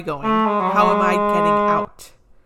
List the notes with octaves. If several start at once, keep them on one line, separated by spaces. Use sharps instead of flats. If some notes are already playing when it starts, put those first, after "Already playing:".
A3
G#3
F#3
G3
F#3
G#3
G#3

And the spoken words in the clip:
going? How am I getting out?